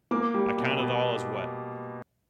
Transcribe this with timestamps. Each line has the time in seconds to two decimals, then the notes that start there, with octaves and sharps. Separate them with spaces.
0.11 A#3 D6
0.34 G3
0.57 B2
0.80 B2